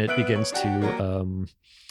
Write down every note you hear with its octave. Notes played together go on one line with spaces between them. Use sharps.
B3 E5 F#6 D7 F#7
C#5
D4 F#4 G4
F#3 A#3